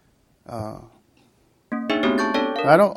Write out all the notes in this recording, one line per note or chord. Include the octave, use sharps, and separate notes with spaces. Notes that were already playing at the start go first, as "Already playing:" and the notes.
A#3 C#4
D4 D#4 G#4 C#5 E5
A3 B3 C4 F#4 G4 C#5
A5 C#6 G6 A6
D4 A4 C#5 D5 A5
A#4 F5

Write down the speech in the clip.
uh, so I don't